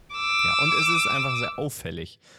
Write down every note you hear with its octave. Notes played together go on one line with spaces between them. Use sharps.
D6 E6